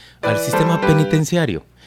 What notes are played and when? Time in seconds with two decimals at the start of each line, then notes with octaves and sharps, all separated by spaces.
0.23 E3 B4 D5
0.53 G3 A4 C5
0.82 G2 G4 B4